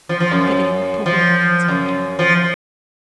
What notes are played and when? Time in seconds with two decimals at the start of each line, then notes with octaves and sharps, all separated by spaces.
0.09 F3
0.20 F3
0.31 F#2
1.06 F3
1.68 F#2
2.19 F3